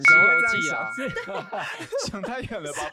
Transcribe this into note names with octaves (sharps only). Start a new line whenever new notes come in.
F6 C#7